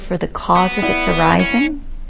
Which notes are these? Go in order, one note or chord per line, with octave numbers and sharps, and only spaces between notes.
B3
E4 D5 F#5
C#4